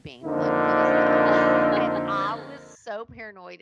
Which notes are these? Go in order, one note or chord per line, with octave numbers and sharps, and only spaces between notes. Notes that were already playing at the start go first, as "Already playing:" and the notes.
F2 D3 A#3 D#4 C5